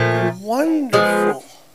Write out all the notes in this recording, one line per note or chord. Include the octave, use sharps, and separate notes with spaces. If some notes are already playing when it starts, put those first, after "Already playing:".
Already playing: A#2 F3 A3
F3 G#3 B3